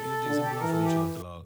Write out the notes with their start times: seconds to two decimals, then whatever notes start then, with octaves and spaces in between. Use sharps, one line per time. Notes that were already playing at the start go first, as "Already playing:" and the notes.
Already playing: A4
0.26 D3
0.42 G4
0.51 A4
0.60 E3 A#4
0.72 A4
0.84 G4